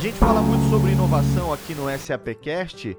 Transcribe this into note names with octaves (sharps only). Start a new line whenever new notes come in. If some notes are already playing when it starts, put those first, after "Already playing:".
C#2 C#3 F#3 A3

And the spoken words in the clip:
gente fala muito sobre inovação aqui no SAPcast